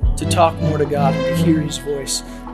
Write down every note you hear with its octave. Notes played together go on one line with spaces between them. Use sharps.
G2 E3 E5
F#2 D3 D5
A2 E3 C5
F#2 E3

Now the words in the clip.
to talk more to God and to hear His voice.